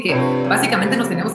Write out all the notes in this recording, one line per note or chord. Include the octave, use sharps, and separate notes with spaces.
G2 C3 F3 C4 G4 C#5
F2
F1 D#2 C#3 G3 C4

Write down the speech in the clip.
que básicamente nos tenemos